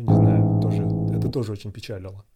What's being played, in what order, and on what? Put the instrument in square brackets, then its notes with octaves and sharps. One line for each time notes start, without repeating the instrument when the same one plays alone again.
[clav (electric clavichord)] A1 G#2 E3